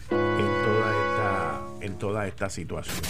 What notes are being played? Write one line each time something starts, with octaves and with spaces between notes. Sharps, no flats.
G#2 C#4 F4 B4